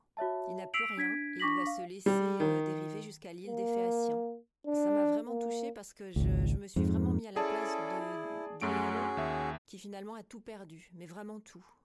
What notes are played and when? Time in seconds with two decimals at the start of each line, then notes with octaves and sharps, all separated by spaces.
0.17 F#4 C#5 E5 A5
0.74 E6 B6 C7 D7 F7 F#7
0.97 D4 G#6 B6 D7
1.40 D4 C#6 D6 A#6 B6 F#7
1.67 F5
2.06 G3
2.40 D#3
3.47 A#3
4.66 D4
5.28 A#3
6.16 G#1 C#2
6.76 F2 G#2
7.36 C#4 E4 G#4 A4 D5 A5
7.98 E4
8.61 F#2 A3 C#4 F#4 G#4 D7
9.17 D#2 E5